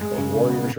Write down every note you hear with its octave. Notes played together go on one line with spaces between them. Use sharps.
G#3
C#3
C#3
B3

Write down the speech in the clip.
her warriors